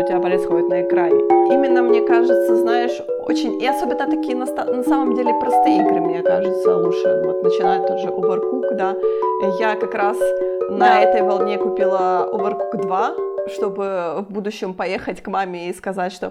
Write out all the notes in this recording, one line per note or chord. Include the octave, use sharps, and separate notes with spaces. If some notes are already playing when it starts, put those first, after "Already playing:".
Already playing: F4 C#5 G#5
F4
G#4
F4
C#5
F4
G#4
F4 G5
C#5
F4
G#4
F4
C#5
F4
G#4
D5
B4
D#4
G4
D5 G#5
B4
D#4
G4
D5
B4
D#4
G4
D5 A5
B4
F#5
D#4
F5
G4
F#4
C#5
F#4
A4
F#4
C#5
F#4
A4
F#4 G5
C#5
F#4
A4
F#4
C#5
F#4
A4
F#4 B5
C#5
F#4
A#4
F#4
C#5
F#4
A#4
F#4 F#5
C#5
F#4
A#4
F#4
C#5
F#4
A#4
G4 F5
D5
G4
A#4
G4
D5
G4